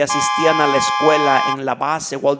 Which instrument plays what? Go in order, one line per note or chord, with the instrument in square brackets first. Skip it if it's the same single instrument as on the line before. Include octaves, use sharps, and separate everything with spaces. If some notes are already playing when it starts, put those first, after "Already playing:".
[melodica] G#5 C6 D6